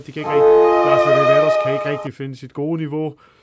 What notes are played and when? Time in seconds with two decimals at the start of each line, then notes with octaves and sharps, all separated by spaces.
0.24 F4 G#4 A4 D#5